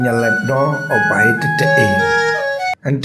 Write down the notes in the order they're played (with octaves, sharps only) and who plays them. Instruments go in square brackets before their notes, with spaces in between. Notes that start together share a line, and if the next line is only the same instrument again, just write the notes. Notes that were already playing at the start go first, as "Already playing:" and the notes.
Already playing: [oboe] F#5
[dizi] F#6
F#6
C#6
F#6
[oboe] G#5 [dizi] F#6
[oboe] F#5
G#5
[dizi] C#5
A#4
D#5
C#5
F#5